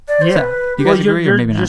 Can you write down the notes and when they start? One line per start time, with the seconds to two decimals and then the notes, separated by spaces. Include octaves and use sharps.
0.08 D5
0.22 C5
0.36 B4
0.78 G4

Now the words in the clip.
Yeah. do you well, guys you're, agree or you're, maybe you're not?